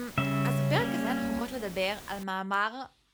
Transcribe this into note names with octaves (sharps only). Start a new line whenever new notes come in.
C#3 G3 C#4 E5
G3 A#3 C#4